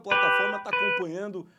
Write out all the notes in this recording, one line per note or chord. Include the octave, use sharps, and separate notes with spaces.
G4 B4
B4